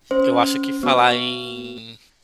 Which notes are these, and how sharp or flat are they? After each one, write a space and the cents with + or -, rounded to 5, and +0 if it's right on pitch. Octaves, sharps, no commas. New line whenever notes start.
C#4 +0 C5 +0
B3 +0 F#4 +10